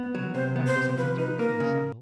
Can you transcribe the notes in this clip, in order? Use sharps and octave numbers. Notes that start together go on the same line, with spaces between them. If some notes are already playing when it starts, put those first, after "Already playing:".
Already playing: B3
F#3
C3 C5
B3
C5
C3
F3 B4
D#4 B4
A#3 A#4
C#3